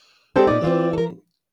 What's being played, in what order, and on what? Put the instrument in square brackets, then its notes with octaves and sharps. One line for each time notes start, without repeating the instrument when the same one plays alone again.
[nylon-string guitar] G#3 D4 G4 [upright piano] C4 A4 C5
[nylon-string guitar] A#2 B3 D#4 [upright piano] D5
[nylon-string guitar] C4 F4
A4 A#4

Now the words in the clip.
um,